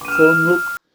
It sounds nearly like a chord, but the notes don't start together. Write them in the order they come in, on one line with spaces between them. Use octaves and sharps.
D6 D#7 F6 E7 E6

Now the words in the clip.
sorumluluk,